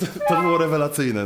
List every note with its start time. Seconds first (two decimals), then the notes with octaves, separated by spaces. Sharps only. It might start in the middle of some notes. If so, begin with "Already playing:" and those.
0.20 D5
0.26 G#5
0.32 E6
0.38 C6